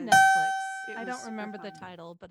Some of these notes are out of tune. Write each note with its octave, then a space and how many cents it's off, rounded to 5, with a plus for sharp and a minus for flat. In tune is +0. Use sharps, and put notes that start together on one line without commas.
G5 -30